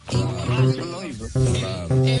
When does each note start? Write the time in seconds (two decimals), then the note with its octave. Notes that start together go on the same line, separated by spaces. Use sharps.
0.14 B2
0.48 B2
0.58 C3
1.35 C3
1.46 B2
1.90 C3